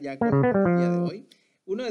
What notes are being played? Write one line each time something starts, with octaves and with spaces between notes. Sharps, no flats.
A#3
C#3
B3
G3
F3